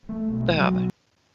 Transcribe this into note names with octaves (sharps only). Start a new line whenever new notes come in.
A3
B1 B2
G#3
F#3
B2